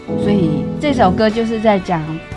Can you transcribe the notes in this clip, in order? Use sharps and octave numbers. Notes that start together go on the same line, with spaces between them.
G#2 E3 B3
E2 B2 G#3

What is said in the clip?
所以这首歌就是在讲